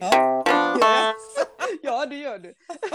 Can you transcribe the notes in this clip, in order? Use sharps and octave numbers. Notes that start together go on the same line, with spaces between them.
C3
F3 B3 D4
A3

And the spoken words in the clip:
Ja. Ja, ja. Ja, det gör du.